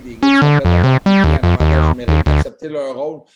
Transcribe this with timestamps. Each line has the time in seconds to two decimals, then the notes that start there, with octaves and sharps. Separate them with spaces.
0.23 C#4
0.42 D3
0.65 F2
0.84 C3
1.06 G3
1.24 D#2
1.43 F2
1.60 D#2
2.08 D#2
2.26 D2